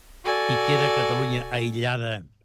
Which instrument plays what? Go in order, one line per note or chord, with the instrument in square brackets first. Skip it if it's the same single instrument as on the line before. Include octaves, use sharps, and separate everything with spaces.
[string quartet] F#4 A4 D5 G#5